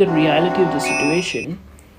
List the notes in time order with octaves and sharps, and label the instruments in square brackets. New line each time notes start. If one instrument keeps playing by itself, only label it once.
[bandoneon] C3 F#3 C4 [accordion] A#3 D4 F#4
[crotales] C#7 D#7 E7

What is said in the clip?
the reality of the situation,